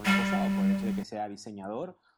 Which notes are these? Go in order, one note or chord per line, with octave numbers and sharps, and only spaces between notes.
G3